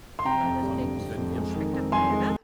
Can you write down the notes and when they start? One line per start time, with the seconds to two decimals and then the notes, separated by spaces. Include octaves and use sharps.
0.19 C6
0.25 C3 G5 A#5
0.44 F2
0.63 G3
0.80 G1
0.99 C3
1.17 F2
1.36 G#3
1.55 D#3
1.74 C4
1.92 F2 G#5 C6
2.10 G#3